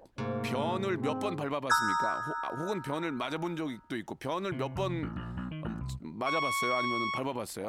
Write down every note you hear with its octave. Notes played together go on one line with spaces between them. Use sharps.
G#2 C3 A3 A#3
C4
A#5 D#6 E6 F#6 G#6
C3
F1
A1
A#1
B1
D#3
A1
C2
C#6